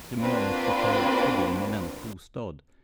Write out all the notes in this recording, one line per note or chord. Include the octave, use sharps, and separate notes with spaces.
A#3 C4 D4 F4 F#4 B4